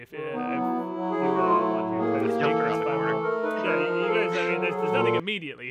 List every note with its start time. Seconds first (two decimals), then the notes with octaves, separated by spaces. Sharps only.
0.12 D#3
0.33 B3 D#4
0.47 E4
0.54 F#3
0.60 E4
0.74 F#3
0.95 F#3
1.11 G#4
1.16 F#3
1.23 G4
1.34 A3 F#4
1.45 F4
1.57 F#3 E4
1.79 A2
1.98 A#3 G#4
2.19 A#3 G4
2.40 E3 A4
2.61 E3
2.82 E3
3.02 A3
3.23 A3 A#4
3.44 D#4 B4
3.65 F3 A#4
3.85 F3
4.00 G#4
4.06 F3 A4
4.27 F3
4.47 F#3 A#4
4.58 A4
4.67 F#3 G#4
4.77 A4
4.89 A#2